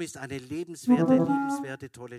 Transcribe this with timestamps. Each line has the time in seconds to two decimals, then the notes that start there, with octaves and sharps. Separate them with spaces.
0.87 B3
0.97 E3
1.07 C4
1.16 E3
1.26 C#4